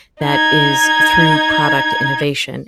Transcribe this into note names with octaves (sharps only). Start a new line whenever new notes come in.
D#4 G#6